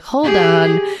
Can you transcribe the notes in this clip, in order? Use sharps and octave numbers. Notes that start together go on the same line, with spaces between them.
G4 G#4